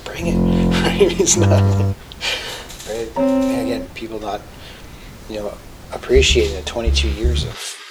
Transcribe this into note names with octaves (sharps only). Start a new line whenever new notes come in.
F1
G2
C4 C#5 A#5
D2
D2
C#2
D2
D#1